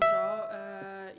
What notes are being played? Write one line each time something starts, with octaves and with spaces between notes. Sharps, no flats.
E5